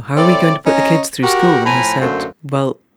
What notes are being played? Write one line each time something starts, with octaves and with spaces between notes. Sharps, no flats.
C4 E4 A4 C#5 D5
C#4 D#5 A#5
F#4 G4 A#4
A2 F3 G#5 A#5 B5
F#2 D3 A3 A#3 F#4 C5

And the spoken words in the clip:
How are we going to put the kids through school? And he said, Well,